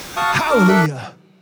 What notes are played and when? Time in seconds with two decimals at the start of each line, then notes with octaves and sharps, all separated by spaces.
0.17 F#4 F5 A5 C#6 D#6
0.35 D6
0.50 D4 A#4
0.68 A4 E5 F#6